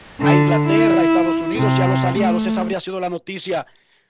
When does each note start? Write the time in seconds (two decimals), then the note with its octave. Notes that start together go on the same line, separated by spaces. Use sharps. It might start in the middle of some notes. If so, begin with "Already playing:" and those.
0.21 D3
0.66 E4
1.56 C3
2.17 A3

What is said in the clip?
a Inglaterra, a Estados Unidos y a los aliados, esa habría sido la noticia